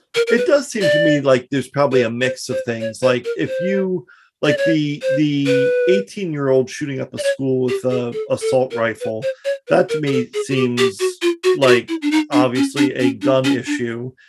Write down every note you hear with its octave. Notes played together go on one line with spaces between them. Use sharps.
A#4
A#4
B4
D5
B4
C5
C5
C#5
C5
A#4
C5
D5
C#5
C5
B4
D5
C#5
G4
G#4
A4
A4
A#4
B4
C5
C#5
B4
A#4
G#4
A4
G#4
F#4
G4
G4
F#4
F4
F#4
G4
F#4
E4
D4
D#4
D4
C#4
D4
C#4
D4
C#4
D4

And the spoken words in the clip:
it does seem to me like there's probably a mix of things. Like if you like the the 18 year old shooting up a school with a assault rifle, that to me seems like obviously a gun issue